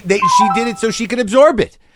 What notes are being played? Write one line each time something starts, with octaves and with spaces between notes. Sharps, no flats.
C6
B5
G5
E6